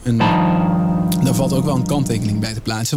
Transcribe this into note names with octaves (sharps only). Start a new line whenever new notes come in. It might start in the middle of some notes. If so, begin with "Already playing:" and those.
G2 D#3 F3 D#4 A5 B5